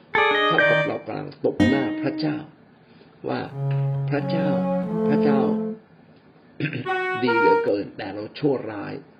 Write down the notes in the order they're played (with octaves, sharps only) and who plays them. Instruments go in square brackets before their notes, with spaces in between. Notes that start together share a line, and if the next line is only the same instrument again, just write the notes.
[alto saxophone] G#4 [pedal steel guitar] A4 D5
[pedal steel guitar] D4 D#5
[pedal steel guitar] D#3 D#5 G6 [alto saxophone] D5
[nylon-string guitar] D#4
[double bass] C#3
F#3 C#4
F3 A3
[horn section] F#4
A#4